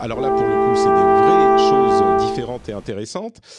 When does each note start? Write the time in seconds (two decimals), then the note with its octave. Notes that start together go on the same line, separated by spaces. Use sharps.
0.12 A3 E4 G4